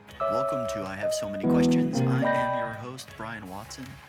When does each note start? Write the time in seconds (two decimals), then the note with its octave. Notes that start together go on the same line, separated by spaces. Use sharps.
0.20 C#5 E5 D6 E6
1.03 D#5
1.43 E3 F#3 G#3 B3 E4 F#4
1.93 C3 A#3 C4
2.22 D5 D#5 G5 B5 G6 A#6